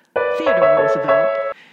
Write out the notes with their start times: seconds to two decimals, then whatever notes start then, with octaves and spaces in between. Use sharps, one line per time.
0.16 B4 D5
0.46 C#5 E5
0.62 C#5 E5
0.77 A4 C#5
1.08 C#5 E5